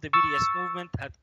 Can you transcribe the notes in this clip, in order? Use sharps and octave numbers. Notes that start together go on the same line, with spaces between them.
C#6 E6 A6